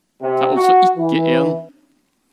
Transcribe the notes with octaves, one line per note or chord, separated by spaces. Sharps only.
C3
F#4
E3